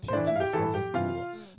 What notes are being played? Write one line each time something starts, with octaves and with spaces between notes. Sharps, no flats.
C5
A2 E3 D4 D5
E4 E5
F5
G4 G5
A2 E3 A4 A5
G4 G5
C3 E3 F4 F5